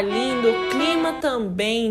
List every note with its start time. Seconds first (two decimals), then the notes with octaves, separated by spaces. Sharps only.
0.10 C4 F#4
0.28 E3
0.44 E3 F#4
0.61 E4
0.79 C4 E4
0.96 E3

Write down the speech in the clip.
lindo, o clima também.